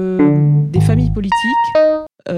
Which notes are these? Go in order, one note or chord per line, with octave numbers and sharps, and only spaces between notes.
D3
G#1
A#5
D#4